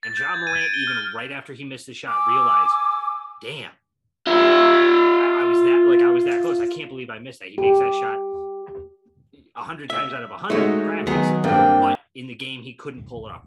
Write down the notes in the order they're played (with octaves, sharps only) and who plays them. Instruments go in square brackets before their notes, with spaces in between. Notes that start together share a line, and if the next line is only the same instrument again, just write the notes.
[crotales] A6
G6
G#6
D#7
D7
G7
F6
[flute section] G#5 D6 E6
[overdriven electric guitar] F4 E5
[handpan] G4
[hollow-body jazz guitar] E5
[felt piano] G#3 [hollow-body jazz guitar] A3 F#4 [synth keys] D#4 C#5
[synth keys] D#3 F#3 [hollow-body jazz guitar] B3 G#4
[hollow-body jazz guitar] G2 [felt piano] A#3 C4 [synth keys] D4 [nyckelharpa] G5